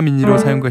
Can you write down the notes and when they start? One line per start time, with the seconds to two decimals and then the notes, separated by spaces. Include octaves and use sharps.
0.23 G#3
0.29 G3
0.35 A3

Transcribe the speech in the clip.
미니로 사용과